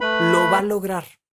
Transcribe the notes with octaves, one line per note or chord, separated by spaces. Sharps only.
A3 B4 B5